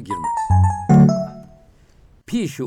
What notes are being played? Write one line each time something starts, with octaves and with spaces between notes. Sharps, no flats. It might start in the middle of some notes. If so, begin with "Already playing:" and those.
B5
A#5
A5
F#2 G#5
A5
G#5
D3 F#3 A3 F#5
E5